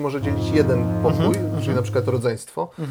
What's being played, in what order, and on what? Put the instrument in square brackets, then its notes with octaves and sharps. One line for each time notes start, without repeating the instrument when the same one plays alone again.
[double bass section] F2 F3 [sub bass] G#2 [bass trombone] D#4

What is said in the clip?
może dzielić jeden pokój, mhm. czyli na przykład rodzeństwo.